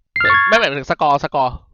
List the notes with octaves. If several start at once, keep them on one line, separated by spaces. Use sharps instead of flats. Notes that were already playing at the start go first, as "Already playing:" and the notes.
C#6 F6 G#6 A6 C7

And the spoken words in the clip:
ไม่ไม่หมายถึงสกอร์สกอร์